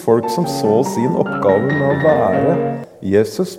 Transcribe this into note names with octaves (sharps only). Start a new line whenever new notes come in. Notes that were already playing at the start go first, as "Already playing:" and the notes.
A#3 A5
C#3 G5
G3 A5
G3 A#5
A5
G3
C#3 F6
E6
G3 A#6
F2 A#6
F2 A6
A#6
A#3 A6
C#3
A#3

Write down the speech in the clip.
folk som så sin oppgave med å være Jesus